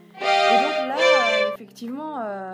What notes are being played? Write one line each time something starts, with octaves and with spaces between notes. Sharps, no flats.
G4 D#5 F5 G5
C5 D5